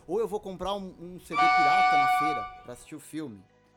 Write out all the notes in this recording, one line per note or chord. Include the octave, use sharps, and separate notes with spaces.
F#5 D6